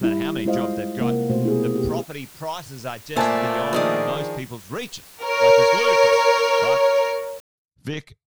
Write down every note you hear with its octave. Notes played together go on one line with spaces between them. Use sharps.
G3 E4
G#3 E4 F4 C5 D#5 F5
C3 A#3 F#5
B2 A3 C5
E4 G4 G#4
G4
A#2 A3 A#3 C5 D5 E5 G#5 A5
D#3 F3 D4 G#4 D#5
A#4 C#5